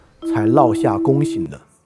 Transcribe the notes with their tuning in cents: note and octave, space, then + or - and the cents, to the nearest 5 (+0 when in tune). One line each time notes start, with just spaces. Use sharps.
E4 +0 D#5 +0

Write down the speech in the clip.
才落下宫刑的。